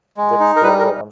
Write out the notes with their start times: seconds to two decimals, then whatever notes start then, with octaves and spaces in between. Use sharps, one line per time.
0.17 G#3
0.40 D#4
0.56 A#4
0.63 G3 B4
0.79 A#4